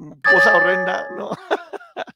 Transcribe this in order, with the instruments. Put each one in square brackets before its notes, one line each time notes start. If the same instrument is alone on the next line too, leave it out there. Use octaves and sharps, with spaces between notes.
[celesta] C#5 G#5 D6 D#6 G#6 A6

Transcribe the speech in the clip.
cosa horrenda, ¿no?